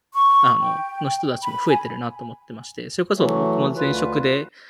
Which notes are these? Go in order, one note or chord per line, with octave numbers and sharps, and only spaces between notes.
C#6
G5
B5
G#5
E3 F#3 A3
D2 F4 B4